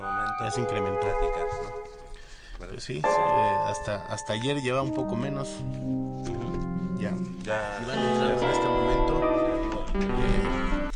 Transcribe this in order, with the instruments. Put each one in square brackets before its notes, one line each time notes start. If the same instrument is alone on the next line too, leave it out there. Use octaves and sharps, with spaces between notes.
[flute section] F#5 G5 D#6 F#6
G#4 B4 F5
[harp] G#4 C5 D5 [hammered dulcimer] A5
[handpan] D#4
G3
C3
C4
F4
F3
F#3
[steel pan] A5
[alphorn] B2 [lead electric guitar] A3 G#4
[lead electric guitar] D4 E4 [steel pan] A#4 F5 B5
[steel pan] D#4 D#5 D6
[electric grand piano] G3
B2
G3
F2
D4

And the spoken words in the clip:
momento ya se incrementó. platicar, ¿no? Pues sí, sí eh, hasta, hasta ayer lleva un poco menos. Ya, ya van entrando en este momento eh,